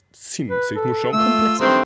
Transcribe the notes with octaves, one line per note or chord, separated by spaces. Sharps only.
B4
A4
A3 F4 E6
G2 D#3 A3 C4 C5